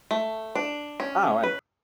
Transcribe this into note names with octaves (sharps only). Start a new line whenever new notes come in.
A3
D4
C#4
B4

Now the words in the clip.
Ah, bueno.